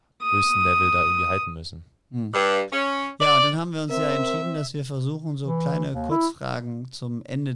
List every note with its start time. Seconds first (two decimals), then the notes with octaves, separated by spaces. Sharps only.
0.23 D#6
2.33 G2
2.71 C#4
3.19 D5
3.89 C4 A#4 E5
5.45 E3
5.91 D#2
6.10 E4